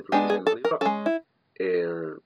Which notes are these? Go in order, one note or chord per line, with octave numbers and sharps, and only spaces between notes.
G#3 B3 D4 G4
G#4
A4
A#4
G#3 C#4 A4
E4